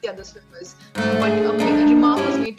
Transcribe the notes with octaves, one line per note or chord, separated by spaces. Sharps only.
G#2 A3
D4 G#4
F2 D4 D#4
C#4 E4 G4